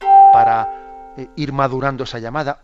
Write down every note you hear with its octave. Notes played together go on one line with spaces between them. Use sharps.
C4 G4 A4 A#4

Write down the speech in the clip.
para eh, ir madurando esa llamada.